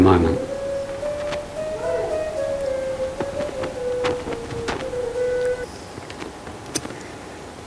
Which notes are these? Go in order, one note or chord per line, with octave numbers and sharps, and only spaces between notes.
B4
C5
C#5
D5
D#5
E5
D#5
C#5
C5
C#5
D5
C5
C5
B4
A#4
C5
B4
A#4
B4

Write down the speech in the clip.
moment.